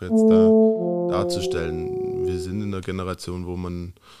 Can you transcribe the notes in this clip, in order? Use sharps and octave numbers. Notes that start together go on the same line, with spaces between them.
A3
F3
F#4